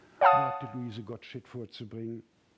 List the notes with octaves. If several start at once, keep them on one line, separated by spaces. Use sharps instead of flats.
C#5 F5 F#5 A5 D#6